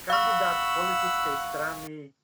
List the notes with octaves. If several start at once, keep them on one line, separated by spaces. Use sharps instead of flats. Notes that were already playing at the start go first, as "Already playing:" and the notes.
F5 F#5 B5 C#6 E6